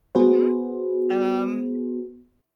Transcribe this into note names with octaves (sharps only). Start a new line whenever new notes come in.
B3 F#4 G#4 B4 C5